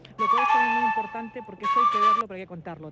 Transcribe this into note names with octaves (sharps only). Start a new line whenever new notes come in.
C#6
D6
G#5
A5
C#6
D6
D6
D6